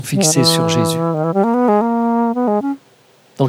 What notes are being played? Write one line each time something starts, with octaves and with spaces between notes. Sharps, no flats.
G3
D#3
E3
D#3
E3
G3
A#3
B3
G#3
A#3
B3
G#3
C#4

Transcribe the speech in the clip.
fixés sur Jésus? Dans